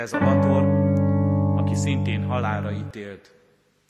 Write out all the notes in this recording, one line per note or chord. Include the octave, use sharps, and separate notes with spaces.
D4
G2 D3 C#4